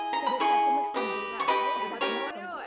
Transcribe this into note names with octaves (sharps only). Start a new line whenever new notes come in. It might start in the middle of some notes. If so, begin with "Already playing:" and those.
Already playing: E4 G#4 D#5
A#5
B5
E4 G#4 D#5 C#6
G4 B4 D#5
C#6
G4 B4 D#5 B5
G4 A#4 C#5